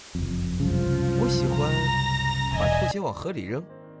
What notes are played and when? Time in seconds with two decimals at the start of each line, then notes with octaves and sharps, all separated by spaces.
0.15 F#1 F2
0.60 C2 F#2 C#3 F3
1.56 A#5 A#6
2.53 E1 D#5 E5 G#5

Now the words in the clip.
我喜欢把拖鞋往河里扔，